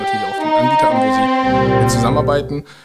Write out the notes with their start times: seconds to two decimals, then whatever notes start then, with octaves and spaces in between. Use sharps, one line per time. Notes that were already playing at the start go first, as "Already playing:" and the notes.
Already playing: G4
0.43 D#4
0.92 C4
1.42 C2 A#2 G3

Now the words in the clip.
natürlich auch auf den Anbieter an, wo sie mit zusammenarbeiten.